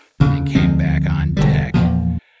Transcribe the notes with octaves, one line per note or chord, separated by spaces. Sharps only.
D2 C#3
D2 F3 G#3 C4
E1 D3 G3
E2 A#2 F3